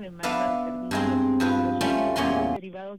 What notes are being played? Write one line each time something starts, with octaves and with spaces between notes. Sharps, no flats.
B3 D4 B4 D5 E5 F5
G2 G#3 C4
G2 F3 B4
G3 A3 C#4 F4
E2 A#2 C#4 F4 C6